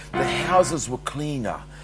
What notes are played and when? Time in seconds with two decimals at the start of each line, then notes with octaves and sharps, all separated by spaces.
0.13 C2 F4 F#5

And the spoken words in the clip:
The houses were cleaner.